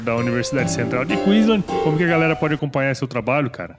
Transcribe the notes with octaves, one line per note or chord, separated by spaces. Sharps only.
C5
G2 E3 C#4 G4 D5
D4 F4 G4 C5 C#5 E5
C4 F#4 G4 A4 A#4 C5
F#5